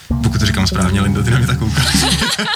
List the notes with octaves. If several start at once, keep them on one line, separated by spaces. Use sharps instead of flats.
C#2 C3 A#3
A3
F#3
D#2 C#3
C#2 C#3 C#4
C4